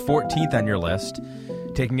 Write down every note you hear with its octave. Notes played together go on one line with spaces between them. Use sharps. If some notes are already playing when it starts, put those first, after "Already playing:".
Already playing: B3
G3 F5
E3 F5
G5
C3 F5
C3 D5
B3
G3 E5
C3
C3
A3
F3 B4
C3